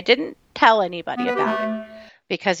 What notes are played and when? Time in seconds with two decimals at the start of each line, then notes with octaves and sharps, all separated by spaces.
1.17 B3
1.26 B4
1.35 G4
1.45 A3